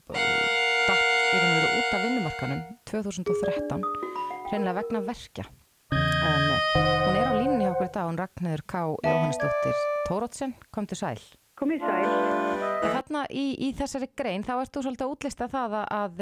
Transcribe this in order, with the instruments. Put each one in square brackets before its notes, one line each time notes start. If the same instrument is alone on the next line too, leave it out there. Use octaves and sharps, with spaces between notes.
[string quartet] A#4 F5 F#5
[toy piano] G#4
D5
D4
D#6
F#4
B5
F#5
G5
A#4
A#4
A#4
[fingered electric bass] E2 C#3 [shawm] D#5 [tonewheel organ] G6 G#6
[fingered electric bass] F1 D#3 [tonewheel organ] C5 F#5
[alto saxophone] B3 [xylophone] E5 A5
[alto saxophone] D5 [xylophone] G#6
[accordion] A3 D4 F4
[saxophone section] G3 B3 B4
[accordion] D#5 E5
[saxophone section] E3 A3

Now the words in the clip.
uh, datt í raun og veru út af vinnumarkanum 2013 reynilega vegna verkja en hún er á línunni hjá okkur í dag hún Ragnarður K. Jóhannesdóttir Tórótsen, kom til sæl Kom í sæl Já, þarna í, í þessari grein þá ert þú svolítið að útlista það að, að